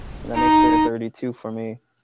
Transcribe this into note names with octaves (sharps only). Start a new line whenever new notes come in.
D#4